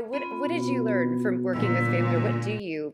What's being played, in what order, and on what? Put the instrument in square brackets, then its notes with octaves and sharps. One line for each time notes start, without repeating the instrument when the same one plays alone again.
[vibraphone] C4 F4 B5
[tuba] B2
[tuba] G1 [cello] A#2 [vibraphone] E6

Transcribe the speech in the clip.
what what did you learn from working with family, or what do you